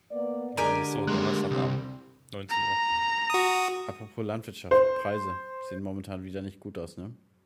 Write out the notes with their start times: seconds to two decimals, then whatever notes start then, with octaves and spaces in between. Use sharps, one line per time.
0.11 A#3 B3 D5
0.57 D3 G#3 G4 A#4 D5 G#5 A#5
1.07 G3 G#3 A#3 C6 F#6
1.51 C2 G3 C4
2.50 A#5
3.30 F#4 D#6
4.71 C5